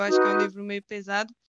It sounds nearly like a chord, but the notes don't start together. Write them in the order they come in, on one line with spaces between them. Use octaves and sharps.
D#4 F#4 B4